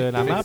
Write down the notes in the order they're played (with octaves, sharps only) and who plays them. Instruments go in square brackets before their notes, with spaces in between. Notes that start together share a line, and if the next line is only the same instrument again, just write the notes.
[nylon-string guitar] B2 B3 G4